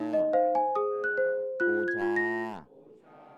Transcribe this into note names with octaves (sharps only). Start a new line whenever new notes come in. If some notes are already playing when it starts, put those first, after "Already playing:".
Already playing: D#4
D#5
C5 F5
G#5
G#4 D#6
F#6
C5
F4 F#6
G#6
F4
A#6